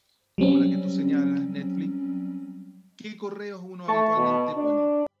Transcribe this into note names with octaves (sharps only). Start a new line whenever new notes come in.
F#3 G3 C4 C#4
A3 A5 C#6
B2
D4